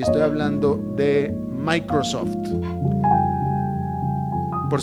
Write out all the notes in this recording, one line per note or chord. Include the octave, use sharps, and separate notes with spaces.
D#5
A#1 C#5
G#2 F3
A#1
G#2 F3
A#1
G#2 F3
A#1 F5
G#2 F3
F2
C#3 G3
G#5
F2 G5
C#3 G3
F2
C#3 G3
F2 G#5
D#6
C#3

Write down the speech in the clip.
estoy hablando de Microsoft. Por